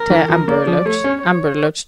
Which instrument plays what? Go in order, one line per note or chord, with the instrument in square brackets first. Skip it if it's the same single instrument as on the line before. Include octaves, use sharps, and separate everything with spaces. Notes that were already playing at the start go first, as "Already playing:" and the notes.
Already playing: [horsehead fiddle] A#4
[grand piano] E3
F3
[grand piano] A#3 [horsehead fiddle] D5
[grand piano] F3
[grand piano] A3 [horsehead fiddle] C#5
[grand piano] C#4
[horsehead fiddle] C#5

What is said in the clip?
til Amber Lurch. Amber Lurch